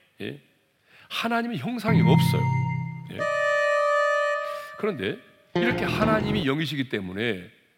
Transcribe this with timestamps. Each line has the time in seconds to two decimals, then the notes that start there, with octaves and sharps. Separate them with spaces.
1.88 G#2 C3 E3 A#5 C7
3.19 D5 D#5
5.55 F3
5.70 A#1
5.86 E1
6.02 D#2
6.20 F#1